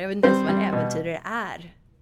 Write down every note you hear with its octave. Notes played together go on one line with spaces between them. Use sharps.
G3 C4 C5
G3
B2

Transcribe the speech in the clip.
Jag vet inte ens vad en äventyrare är